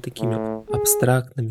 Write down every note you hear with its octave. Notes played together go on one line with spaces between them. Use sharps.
A2
G#4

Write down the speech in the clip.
такими абстрактными